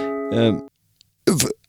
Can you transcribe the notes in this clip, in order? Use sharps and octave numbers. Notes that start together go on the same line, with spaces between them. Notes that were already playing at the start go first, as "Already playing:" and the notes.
Already playing: C#4 G#4 E5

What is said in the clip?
ähm,